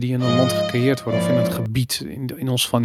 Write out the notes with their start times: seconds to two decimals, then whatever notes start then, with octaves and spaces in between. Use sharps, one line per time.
0.22 G#2 F3 G#3 D#5
1.08 G#2 F3 A#3 C#4 E4 D5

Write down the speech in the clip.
die in een land gecreëerd worden of in het gebied, in, de- in ons van